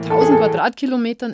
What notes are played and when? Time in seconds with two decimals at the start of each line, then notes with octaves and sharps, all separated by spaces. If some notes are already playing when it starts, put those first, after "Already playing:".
Already playing: A2 E3 A#3
0.10 A4
0.21 G#4
0.32 A4